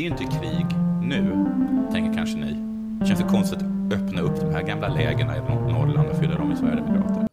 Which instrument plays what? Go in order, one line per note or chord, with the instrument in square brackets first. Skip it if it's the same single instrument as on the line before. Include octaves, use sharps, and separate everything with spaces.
[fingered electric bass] C3
D#3
F3
G3
D4
C4
C4
A3
G3
F3
G3
F3
D#3
C3
A#2
C3
A#2
C3
D3
D#3
F3
D4
C4
A#3
A3
G3
A3